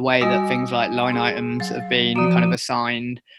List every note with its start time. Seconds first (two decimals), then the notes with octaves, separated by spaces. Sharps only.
0.21 G3 F#4 D#5 G#5 D#6 E6
1.12 G#4 C6
1.60 F#3 F5
2.16 F3 F#4 D5 A#5 D#6 D#7 E7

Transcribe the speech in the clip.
way that things like line items have been kind of assigned,